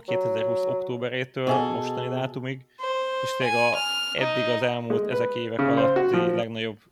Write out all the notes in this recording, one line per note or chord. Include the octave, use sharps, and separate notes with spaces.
F#3
B2 G#4 A4
C5
G#5
F6
D#4
G#3
B4
C#3
C5
F#4
F3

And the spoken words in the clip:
2020 októberétől mostani dátumig, és tényleg a, eddig az elmúlt ezek évek alatti legnagyobb